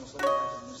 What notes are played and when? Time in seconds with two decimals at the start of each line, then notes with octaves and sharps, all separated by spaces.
0.19 F#4
0.23 C#5
0.27 D#5